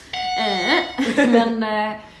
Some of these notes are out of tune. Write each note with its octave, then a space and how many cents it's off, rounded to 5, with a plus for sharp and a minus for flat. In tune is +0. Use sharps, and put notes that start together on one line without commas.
F#5 -10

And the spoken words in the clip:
Eh, men eh,